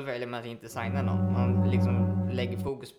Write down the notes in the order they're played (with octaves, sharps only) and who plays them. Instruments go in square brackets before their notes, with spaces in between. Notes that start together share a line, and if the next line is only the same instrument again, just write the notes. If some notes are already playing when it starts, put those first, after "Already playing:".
[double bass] G2 F#3